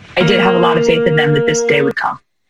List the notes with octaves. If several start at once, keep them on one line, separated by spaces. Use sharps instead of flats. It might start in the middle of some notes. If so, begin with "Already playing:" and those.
A#3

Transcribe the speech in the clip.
I did have a lot of faith in them that this day would come.